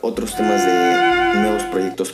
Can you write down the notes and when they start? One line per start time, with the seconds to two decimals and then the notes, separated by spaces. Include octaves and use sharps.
0.36 F4 F#5